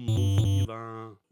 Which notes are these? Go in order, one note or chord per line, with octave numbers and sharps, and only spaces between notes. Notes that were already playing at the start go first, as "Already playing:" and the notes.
A2
G2
A2
G2